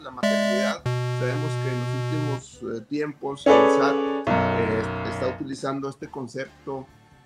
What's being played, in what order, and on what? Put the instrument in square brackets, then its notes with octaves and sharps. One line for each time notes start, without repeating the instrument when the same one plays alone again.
[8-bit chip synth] G#3 D5 E5
B2
[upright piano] C#4 G#4 A4 B4 C#5 D5
B1 F#2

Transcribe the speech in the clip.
La materialidad, sabemos que en los últimos eh, tiempos el SAT está utilizando este concepto